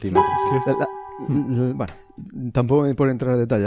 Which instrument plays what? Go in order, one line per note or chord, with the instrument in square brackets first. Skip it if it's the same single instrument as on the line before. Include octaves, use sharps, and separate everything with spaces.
[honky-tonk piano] G4 G#5 B5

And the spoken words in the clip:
centímetros. sí. que La- bueno, tampoco me por entrar a detalle.